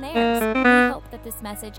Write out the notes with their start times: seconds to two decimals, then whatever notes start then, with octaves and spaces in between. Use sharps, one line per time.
0.15 A#3
0.41 A3
0.55 C4
0.65 B3